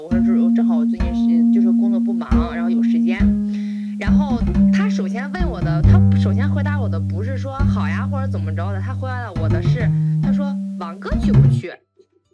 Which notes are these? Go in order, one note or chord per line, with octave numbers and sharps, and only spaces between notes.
A#3
A#3
A#3
G#3
G3
A#3
G3
F3
G3
F3
D#3
G2
G2
G#2
F3
D3
D#3
G3
A#3
G#3
C3
A#2